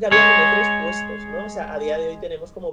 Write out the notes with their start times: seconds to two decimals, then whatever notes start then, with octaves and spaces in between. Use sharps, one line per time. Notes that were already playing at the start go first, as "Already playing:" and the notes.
0.11 G#3 C#5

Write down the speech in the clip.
que habían como tres puestos, ¿no? O sea, a día de hoy tenemos como